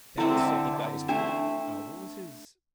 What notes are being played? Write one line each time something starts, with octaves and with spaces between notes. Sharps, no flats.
D3 C4 E4 A4 E5
A3 D4 E4 C5 E5